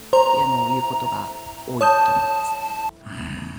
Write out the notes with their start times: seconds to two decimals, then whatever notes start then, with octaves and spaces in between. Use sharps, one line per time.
0.13 C5 A#5
1.81 C#5 A5 D#6 G6